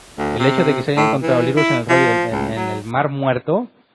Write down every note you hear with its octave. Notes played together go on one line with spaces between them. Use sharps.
D2
C3
A2
E3
E4
F3
C#2
F#3